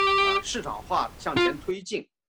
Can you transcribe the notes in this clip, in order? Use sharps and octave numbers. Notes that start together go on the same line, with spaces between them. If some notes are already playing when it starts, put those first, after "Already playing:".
Already playing: G4
F4